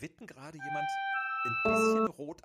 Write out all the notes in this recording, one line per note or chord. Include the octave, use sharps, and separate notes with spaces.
G5
E6
A3